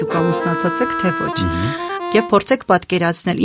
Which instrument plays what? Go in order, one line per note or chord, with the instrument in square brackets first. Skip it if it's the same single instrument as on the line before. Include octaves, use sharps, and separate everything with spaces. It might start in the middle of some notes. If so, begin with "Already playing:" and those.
Already playing: [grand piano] A4 A#4
[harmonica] E3 G3 C4
[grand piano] A#4
[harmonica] F4
E4
F4
E4
F4
G4
F4